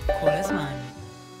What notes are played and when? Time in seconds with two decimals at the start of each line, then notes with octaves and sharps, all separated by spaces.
0.09 D5 G5
0.26 D5 G5
0.45 G3 D4